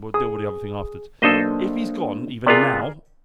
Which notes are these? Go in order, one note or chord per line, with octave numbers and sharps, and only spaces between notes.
G#4 D#6
B1 A#3 D4 A4 C5 D#5 D#6 E6
C3 B3 F4 G#4 A#4 D5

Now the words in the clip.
We'll deal with the other thing afterwards. If he's gone, even now,